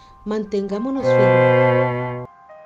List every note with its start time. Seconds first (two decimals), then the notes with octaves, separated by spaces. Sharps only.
1.03 B2 C5